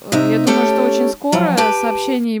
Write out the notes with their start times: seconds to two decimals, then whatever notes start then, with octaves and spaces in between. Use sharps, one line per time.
0.12 C3 D#4 E5
0.47 A3 C#4 G4 A4 C#5
1.32 F3 F#3
1.57 G4 B4 G5 A5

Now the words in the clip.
Э, я думаю, что очень скоро сообщений